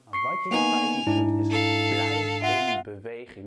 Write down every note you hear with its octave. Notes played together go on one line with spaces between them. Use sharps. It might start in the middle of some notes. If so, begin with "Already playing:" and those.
C#6 C7 C#7
A#3 B3 D#4 G#5 F7
G#2 D4 E4
A4 F5
F4 E5 F#5